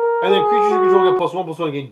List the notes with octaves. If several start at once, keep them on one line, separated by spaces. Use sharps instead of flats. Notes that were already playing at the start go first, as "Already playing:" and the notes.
Already playing: A#4
G#4
F#4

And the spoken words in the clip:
And then creatures you control get plus one plus one again.